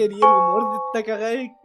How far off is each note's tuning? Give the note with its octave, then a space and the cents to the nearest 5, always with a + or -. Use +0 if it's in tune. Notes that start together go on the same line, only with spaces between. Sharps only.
C5 -30 G#5 +15 C#6 +0